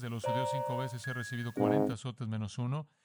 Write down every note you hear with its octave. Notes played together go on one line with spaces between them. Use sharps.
C5 D5 A#5
G#6
G#2 C4